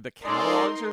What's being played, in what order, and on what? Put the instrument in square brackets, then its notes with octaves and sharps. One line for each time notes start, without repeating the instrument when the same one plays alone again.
[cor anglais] G#3 [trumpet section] C#4 A4 D5 [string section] D#4 A#4 C6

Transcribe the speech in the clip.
the catalogs are